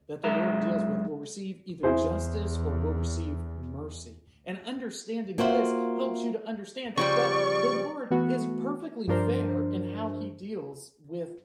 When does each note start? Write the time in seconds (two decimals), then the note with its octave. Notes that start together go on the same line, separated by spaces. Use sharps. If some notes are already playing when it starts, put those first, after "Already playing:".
0.24 F#2 G#3 E5 A#5
1.83 E2 E4 G#4 C5
5.38 A#3 F4 F#4 C5 E5 F#5
6.97 C#3 F3 G3 D5 C#6
8.11 E3 A3 B3 F#4
9.08 G2 F3 D4 A#4 C5